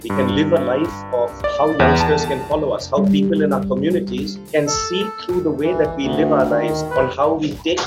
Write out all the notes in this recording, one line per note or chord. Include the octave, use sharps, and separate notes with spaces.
G2
D5
E2
A5
G3
A4
E3
D2
D#3
B4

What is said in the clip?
We can live a life of how youngsters can follow us, how people in our communities can see through the way that we live our lives on how we take